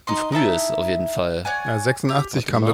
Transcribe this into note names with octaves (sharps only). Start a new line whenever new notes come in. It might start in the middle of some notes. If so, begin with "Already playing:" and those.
D#4 D#5 C6
D#4 E4 E5 A5
C#5 D5 F#5 G#5
G4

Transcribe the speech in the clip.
Ein frühes auf jeden Fall. Ja, 86 Warte kam mal.